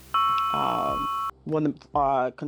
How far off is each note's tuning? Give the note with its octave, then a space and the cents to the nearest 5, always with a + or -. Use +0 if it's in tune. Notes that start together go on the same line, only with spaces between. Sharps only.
C#6 +0 E6 +5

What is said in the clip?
Um, when the, uh,